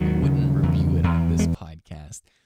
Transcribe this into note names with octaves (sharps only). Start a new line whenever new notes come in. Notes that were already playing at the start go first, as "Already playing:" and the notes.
Already playing: D#2 D#3 F#3
C#3
E2
E2
G#3